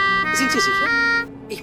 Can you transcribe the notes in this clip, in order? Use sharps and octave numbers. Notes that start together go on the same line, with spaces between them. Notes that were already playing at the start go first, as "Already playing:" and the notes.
Already playing: G4
D#4
G4
A#4